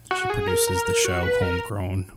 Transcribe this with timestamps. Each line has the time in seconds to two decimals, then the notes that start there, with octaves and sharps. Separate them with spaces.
0.11 F#4
0.30 G#4
0.48 A#4
0.67 A#4
0.85 A#4
1.05 F#4
1.23 B4
1.42 A#4